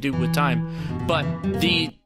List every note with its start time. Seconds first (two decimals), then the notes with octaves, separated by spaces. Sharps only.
0.13 E3
0.78 D3
0.89 B2
0.99 B2
1.10 C#3
1.22 E3
1.43 G3
1.54 A#3
1.66 B2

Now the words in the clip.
do with time, but the